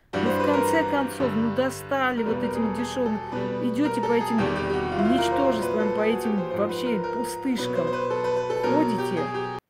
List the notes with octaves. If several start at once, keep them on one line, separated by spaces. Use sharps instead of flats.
G2 E3 G3 F#4
C5
B4
A#4
G2 D3 G3
A#4
E2 B2 G3 B4
A#4
G#4
A4
G#4
A4
B2 G3 B4
A#4
A4
G#4
E2 C3 D#3 G3 G4
G4
G4
F#4
F4
E4
F4
A#4
C5
A#2 F#3 C5
B4
A4
G#4
F#4
G4
C5
G#2 F3 C5
B4
A#4
A#4
B2 F#3 B4
C5
C5
B4
A4
B4
B4
A4
B2 F#3 A#4
G4
G#4
G4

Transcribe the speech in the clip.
Ну, в конце концов, ну, достали вот этими дешевыми. Идете по этим ничтожествам, по этим вообще пустышкам. Ходите,